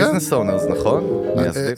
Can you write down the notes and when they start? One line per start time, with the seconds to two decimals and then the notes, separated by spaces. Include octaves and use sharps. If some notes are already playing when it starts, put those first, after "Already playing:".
Already playing: D#3
0.13 D4
0.36 G#3 D#5
0.48 D5
0.61 D4 G#4 C5
0.70 B4
0.77 G#4 C5
0.86 G3
0.94 G4 B4
1.10 G#3 F4 G#4
1.26 C5 D#5
1.34 B2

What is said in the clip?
ביזנס אונרס, נכון? מייסדים.